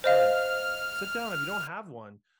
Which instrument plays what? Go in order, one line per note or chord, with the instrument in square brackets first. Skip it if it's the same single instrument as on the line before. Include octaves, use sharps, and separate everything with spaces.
[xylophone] C5 D#5 F5 [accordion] F6